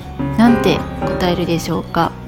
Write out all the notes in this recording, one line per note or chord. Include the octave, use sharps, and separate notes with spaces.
C#3
G#3 C4 G4
F2
D#3 G3 C#4
F2